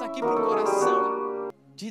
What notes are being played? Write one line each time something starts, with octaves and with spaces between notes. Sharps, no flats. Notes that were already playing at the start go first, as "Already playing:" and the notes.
Already playing: C#4 E4 E5
F#3 A#3 B3 D#4 A#4
A3 A4
G#3 G#4
G3 G4
G3 A#3 D4 F4 F#4